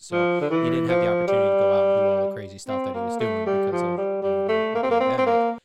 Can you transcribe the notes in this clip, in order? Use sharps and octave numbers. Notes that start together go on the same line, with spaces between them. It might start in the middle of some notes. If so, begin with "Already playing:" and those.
F3
D3
E3
F3
G3
C4
A#3
A3
G3
F3
G3
G3
A3
A#3
C4
A#3
C4
C4
A#3